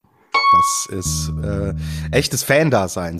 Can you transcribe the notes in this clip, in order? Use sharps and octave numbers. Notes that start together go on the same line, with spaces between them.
C#6
D#2